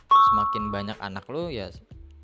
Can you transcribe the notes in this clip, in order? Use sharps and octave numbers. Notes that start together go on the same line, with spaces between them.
C#6 E6